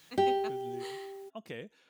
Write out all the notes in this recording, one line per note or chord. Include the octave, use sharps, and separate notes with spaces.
G4